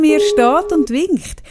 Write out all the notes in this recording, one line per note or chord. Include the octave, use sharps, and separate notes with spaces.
G#4